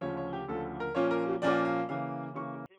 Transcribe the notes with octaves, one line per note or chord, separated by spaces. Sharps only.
D2 C#3 F3 C#5
C#5
G4
D2 C#3 F3 A4
A#4
A#2 F3 A#3 C#4 F4 C#5
A#4
A#2 F3 A#3 C#4 F4 D5
F5
C#3 E3 A#3 F5
C#3 E3 A#3 C#6